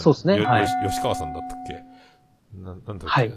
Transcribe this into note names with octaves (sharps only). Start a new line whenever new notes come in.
C4 F#5